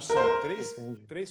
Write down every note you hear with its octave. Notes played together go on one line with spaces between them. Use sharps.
A#4
C5
A#4